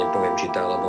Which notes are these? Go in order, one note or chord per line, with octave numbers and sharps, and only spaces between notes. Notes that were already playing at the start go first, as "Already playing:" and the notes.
Already playing: A#3 E4 G4
A#3 E4 G4